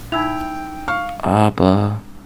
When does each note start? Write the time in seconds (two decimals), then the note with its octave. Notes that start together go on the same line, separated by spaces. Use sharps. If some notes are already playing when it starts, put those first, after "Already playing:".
0.12 D#4 E4 G5 E6 F7
0.88 F5 C#6 F6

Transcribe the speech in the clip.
Aber